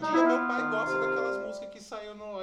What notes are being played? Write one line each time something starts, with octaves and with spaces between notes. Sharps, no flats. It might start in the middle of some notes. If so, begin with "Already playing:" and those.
D#4
E4
B3 F4
D#3
C3
G3